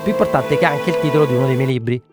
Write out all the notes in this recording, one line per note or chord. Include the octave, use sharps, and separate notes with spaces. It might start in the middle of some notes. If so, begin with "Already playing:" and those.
Already playing: A3 C4 E4 C5
B4